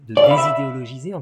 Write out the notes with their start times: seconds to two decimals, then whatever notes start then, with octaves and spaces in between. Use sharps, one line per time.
0.17 D5
0.24 F5
0.31 B5
0.38 E5